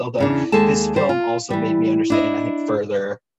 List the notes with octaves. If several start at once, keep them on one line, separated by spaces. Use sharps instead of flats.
E2 C#3 D4
D#2 G#3 G#4 A4 A5
G3 C5
F4
E3 G3
D4 E4 D#5